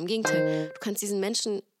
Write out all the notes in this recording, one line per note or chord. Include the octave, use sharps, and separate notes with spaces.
D#3 C5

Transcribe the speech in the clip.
Im Gegenteil, du kannst diesen Menschen